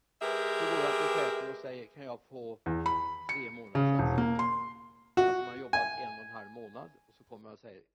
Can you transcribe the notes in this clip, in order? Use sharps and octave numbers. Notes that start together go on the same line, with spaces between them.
G#3 G4 G#4 A#4 B4 E5
E2
B5
C#7
C#3
E1
A#3
C6
F#4
G#5